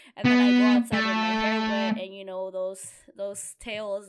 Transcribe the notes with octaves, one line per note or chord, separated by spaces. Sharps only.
B3
A3